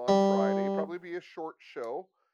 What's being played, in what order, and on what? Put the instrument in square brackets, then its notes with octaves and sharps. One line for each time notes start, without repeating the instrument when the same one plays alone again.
[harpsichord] G3